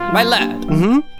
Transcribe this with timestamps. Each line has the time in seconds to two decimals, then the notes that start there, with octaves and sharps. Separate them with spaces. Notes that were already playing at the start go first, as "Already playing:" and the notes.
Already playing: F4
0.10 F#3
0.39 A#3 D4 G4
0.69 F#3